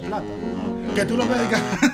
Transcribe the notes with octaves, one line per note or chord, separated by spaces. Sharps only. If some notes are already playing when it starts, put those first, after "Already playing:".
F2
F#2
G#2 G#3
F2
F#3 A#3
F#2
F#3 A#3
F#2 G#3 B3
F2
F#2 B3
G#2 A#3 C#4
A#2
B2
B2 G#3 B3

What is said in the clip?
plata. Que tú lo veas y digas,